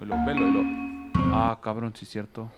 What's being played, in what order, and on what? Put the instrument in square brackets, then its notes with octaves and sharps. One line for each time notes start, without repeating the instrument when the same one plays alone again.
[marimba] D2 A#3
C#4
[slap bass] E2 C4 [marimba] C#6